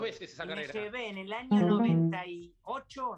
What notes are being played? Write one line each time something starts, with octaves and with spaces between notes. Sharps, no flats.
G#3
F3
G#3
A#3
E3